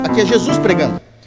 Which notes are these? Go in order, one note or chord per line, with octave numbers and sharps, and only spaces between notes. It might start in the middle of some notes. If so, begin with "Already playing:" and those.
Already playing: C4
B2
B2
D3 E4
F3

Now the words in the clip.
Aqui é Jesus pregando.